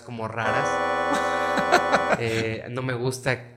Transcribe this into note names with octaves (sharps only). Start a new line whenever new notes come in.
E2 C4 B4 D5 C#6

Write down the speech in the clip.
como raras. Eh, no me gusta